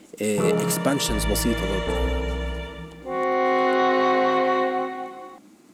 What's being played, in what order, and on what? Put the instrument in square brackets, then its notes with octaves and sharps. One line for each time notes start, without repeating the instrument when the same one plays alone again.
[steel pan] C#3 G#3 [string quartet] E3 A#4 D5 [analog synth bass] F3
[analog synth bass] A1
[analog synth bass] B1 [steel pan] C4 A4
[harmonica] C4 F#4